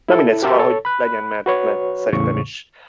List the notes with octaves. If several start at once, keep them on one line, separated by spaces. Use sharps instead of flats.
E4 A4
F#4 G4 A#4 E5 A5 C6
A4 C#5
B5 F#6
F#4 B4 C#5
E2 A2 C#3 C#6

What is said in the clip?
Nem mindegy, szóval, hogy legyen, mert, mert szerintem is